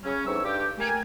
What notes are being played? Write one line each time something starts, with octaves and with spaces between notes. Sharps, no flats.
C#3 C#4
E2 A2 C4 D#4 C#6 E6
G2 G4
G4 A#4 G#5